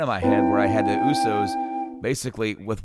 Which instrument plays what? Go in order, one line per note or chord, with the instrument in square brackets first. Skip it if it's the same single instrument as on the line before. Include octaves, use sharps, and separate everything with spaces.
[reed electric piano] C4 B4 [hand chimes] D#4 E4 C#5 [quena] G5